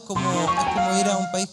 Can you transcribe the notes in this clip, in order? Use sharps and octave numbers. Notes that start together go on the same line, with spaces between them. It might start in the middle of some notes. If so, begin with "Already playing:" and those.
C3 C6
D#3
F3 C#6
G#5
F#3 G5
F5